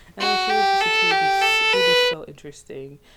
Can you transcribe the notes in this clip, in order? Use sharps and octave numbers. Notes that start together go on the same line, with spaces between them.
F#4
G4
A4
G4
A4
B4